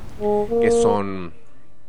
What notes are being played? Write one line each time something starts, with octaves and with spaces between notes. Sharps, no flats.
G#3
A#3